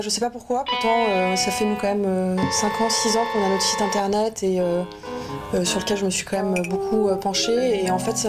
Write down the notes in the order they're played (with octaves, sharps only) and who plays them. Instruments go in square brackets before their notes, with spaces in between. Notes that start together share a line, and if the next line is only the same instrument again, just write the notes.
[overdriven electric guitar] B3 B4
[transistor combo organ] A4 A#4 C5 C#5 A5
[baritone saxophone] G#2
[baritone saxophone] G#2 [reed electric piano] B3 B4
[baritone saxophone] G#2 [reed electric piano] C#3
[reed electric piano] D5 F#5
[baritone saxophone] F#3 [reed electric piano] A3 D#4 C5
[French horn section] G#3
G4
[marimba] E4 G4 G#4 C#5
F5 F6
F#3 A#4 C5 G#6
G#3 C5 G#5
C3 B3 C#5 D#5 G#6 A#6
F#5 G5 C#6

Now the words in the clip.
Je sais pas pourquoi. Pourtant, euh, ça fait nous quand même euh, 5 ans, 6 ans qu'on a notre site internet et euh, sur lequel je me suis quand même beaucoup penchée. Et en fait, ça